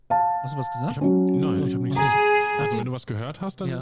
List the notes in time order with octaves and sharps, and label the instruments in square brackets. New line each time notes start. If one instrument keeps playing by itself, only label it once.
[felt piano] F5 A5
F#3 C#4
[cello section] G#4 [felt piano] A#5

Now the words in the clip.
Hast du was gesagt? Ich hab, nein, ich habe nichts. Okay. Also Nachdem- wenn du was gehört hast, dann Ja.